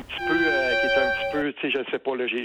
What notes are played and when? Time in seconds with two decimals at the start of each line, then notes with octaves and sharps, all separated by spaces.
0.19 F4 G5
0.70 C#5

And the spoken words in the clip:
petit peu, euh, qui est un petit peu, tu sais, je sais pas, là, j'ai,